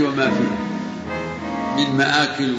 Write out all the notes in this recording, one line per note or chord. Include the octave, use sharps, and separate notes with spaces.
D3 G#3 A#3 D#4 A#4 B4
F3 B3 D#4
E2 D#3 A3 E4 G#4 C5
E3 G#3 A#3 C#4 D#4